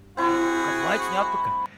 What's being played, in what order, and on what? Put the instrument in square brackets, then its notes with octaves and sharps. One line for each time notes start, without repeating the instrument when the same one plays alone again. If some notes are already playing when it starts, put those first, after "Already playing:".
[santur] C4 E4 [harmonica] F#4 G#4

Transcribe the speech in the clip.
Kad laiciņā atpakaļ,